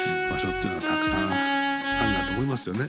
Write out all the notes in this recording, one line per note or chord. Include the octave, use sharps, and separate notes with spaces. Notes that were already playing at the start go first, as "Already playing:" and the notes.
Already playing: F#4
D#4
C#4
C#4